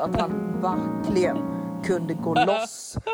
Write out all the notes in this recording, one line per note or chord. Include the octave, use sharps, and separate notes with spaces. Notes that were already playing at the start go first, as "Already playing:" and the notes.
F3 F#3
G#3
F3
A#3
D#4
A#2 C#4
D#4
A#2
C#4
F3
F3
A#2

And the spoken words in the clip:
att han verkligen kunde gå loss